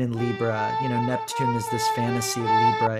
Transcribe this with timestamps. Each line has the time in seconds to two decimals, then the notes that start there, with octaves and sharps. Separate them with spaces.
0.17 G4
0.55 A4
1.30 A#4
1.69 A4
2.07 G4
2.43 A4